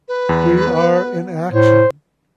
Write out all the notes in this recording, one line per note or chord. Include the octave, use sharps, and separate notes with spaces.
B4
E2
B3
A2 C5 C#5